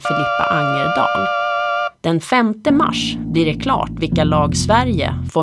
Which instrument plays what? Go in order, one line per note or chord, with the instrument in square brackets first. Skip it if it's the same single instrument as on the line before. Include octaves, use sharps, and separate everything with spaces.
[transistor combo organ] D5 F5
[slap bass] A1 A#3 D4
[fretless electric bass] F1 F3 B3